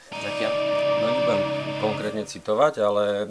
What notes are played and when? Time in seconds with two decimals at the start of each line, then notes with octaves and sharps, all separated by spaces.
0.13 C#2 D#4 D5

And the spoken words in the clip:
zatiaľ? No nebudem konkrétne citovať, ale